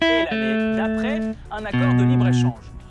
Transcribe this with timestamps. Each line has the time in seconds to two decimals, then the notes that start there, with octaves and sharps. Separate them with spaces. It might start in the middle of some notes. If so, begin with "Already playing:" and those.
0.02 E4
0.31 A3
1.73 B2